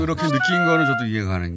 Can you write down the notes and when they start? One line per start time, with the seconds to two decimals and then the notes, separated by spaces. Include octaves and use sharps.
0.18 D#4
0.29 D5
0.40 F#5
0.51 F5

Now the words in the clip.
그렇게 느낀 거는 저도 이해가 가는